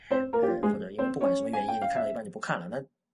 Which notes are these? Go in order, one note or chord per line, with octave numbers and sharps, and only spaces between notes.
C4 C5
A#3 A#4
G4
F4
G#3 G#4
C4 C5
C#4 C#5
G#5
G5
F5
E5